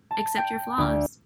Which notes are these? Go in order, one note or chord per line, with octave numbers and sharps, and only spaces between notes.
A5
G5
D2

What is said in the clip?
accept your flaws.